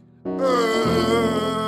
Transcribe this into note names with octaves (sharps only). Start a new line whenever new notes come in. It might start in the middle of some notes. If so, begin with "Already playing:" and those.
F#2 D#4 F#4
C#4 F4
A#2 D#4 F#4
C#4 F4
A#3 C#4
G#3 C4